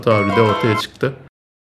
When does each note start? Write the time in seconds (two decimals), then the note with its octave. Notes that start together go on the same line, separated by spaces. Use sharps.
0.11 D#4 C#6
0.30 B4 C5 F5 C6
0.46 A3 E4
0.62 F5